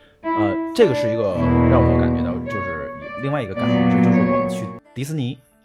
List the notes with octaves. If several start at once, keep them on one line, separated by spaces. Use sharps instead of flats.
E4
D4
E2 B2 A#3 E4
C#5
D5
A#2 F#3 B3 D5
C#5